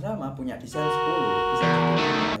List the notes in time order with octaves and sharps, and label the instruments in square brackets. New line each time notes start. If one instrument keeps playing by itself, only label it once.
[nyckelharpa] F#4 A#4
[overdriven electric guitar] E2
D#3 A3